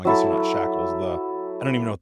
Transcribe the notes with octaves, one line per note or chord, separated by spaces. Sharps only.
F#3 E4 A4